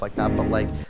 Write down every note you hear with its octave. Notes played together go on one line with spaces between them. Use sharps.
G#1 D2 G#2 D#3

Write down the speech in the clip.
like that. But like